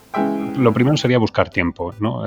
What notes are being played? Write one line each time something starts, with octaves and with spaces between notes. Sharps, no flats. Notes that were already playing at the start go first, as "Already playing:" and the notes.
C#3 E3 G#3 G#4 E5 G5